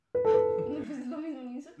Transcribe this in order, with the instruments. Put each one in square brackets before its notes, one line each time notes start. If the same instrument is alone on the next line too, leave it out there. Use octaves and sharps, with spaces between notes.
[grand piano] B4
A4
B4